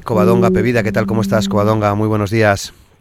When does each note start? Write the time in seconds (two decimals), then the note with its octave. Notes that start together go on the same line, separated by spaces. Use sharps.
0.13 F#3
0.76 G3